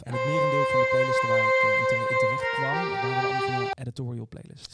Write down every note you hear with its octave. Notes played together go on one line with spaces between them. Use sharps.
C5
C5
A#4
G4